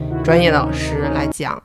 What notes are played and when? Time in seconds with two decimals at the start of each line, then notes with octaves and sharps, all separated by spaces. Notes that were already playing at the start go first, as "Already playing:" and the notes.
Already playing: D2 C3 D#3
0.10 E4 F#4
0.27 F4 G4
0.45 C4 D4
0.62 C#4 D#4
0.80 D#4
0.91 D4
1.02 C#4 D#4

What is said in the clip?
专业的老师来讲。